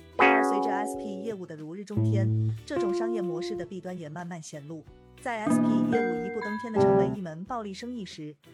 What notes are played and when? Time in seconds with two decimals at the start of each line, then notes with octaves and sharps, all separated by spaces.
0.19 C#4 F#4 G#4 B4
1.97 A2
2.76 F4
5.47 B2 E3 A#3 D4
5.92 A#4 F#5 G6 C7
6.42 B5 G#6
6.76 D2 C3 G3 A5